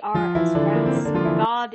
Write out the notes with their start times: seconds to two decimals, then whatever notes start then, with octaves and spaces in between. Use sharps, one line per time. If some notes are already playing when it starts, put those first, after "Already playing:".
0.14 F3 F4
0.35 E3 E4
0.55 D3 D4
0.75 A#3
0.86 C4
0.95 A#3
1.05 D3 D4
1.15 F3 F4
1.25 E3 E4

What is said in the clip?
are as grass, but God